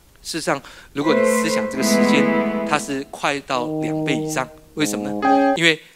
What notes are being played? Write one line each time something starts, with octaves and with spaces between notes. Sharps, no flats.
A3 B4 C5
E3 G#3 A3 B3 E4
D#3
G#2
C#4 G#4 G5